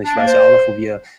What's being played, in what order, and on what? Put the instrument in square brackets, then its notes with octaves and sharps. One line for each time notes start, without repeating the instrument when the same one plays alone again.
[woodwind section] D4
A#3
C5